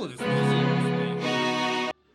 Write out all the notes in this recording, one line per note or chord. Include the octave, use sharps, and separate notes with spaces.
C#3 F3 G#3 B3
B3 D#4 F#4